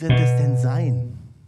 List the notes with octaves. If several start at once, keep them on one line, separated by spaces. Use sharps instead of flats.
B2